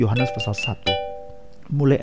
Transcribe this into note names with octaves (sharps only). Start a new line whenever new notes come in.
B4 D5 G5 E7
F7
E7
F7
B4 D5 G5 F#7